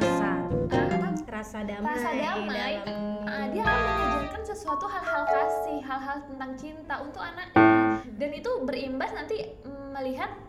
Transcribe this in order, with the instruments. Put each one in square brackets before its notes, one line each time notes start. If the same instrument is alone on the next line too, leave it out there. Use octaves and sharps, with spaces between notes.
[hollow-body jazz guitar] B1 F3 C5 [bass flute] C#4 [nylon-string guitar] F4
[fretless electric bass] D1 A1 D#2 [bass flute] B4
[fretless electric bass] F#1 A#2 D4 [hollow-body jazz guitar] D#3 A#3 C4 [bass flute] F#4
[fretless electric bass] F3 G3 [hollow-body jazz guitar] F5
[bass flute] D#4
[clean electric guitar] G#3
[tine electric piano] A#1 A5 G#6 [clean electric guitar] A3 [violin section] G4 D#5 [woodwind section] F5 D#6
[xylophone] C#6
E5 F6
A4 D5 E5 F#5 G#5
[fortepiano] A2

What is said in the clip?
Rasa, Ah, apa? rasa damai, rasa damai dalam ah, dia akan mengajarkan sesuatu hal-hal kasih hal-hal tentang cinta untuk anaknya dan itu berimbas nanti mm, melihat